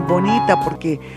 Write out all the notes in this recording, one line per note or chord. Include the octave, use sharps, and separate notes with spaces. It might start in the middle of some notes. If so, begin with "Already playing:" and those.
Already playing: C#3 F#3 C#4
B5
B5
G#5
G#5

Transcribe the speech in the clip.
bonita, porque